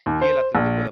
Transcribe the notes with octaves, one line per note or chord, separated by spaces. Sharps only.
D#2
C5
A#1